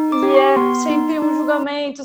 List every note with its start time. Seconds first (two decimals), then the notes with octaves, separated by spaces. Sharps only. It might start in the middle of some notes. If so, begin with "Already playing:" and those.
Already playing: D#4
0.12 D6
0.23 G4
0.34 C#6
0.56 B3 C6
0.90 D#4
1.22 D#4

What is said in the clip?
e é sempre um julgamento,